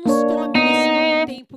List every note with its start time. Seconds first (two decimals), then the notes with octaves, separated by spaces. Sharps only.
0.06 A#3 D4 C#5
0.55 B3 D#4